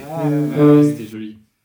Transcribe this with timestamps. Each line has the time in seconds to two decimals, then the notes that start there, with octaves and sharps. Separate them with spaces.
0.16 D3
0.55 D3